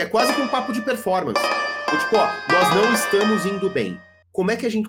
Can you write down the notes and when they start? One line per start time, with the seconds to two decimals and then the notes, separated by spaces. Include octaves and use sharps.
0.19 D#5
0.29 D5
1.36 D5
1.44 D#5
1.51 D5
1.88 C5
2.14 G#4
2.50 G4
2.61 G#4
2.71 B4
2.83 C5
2.94 D5
3.21 D#5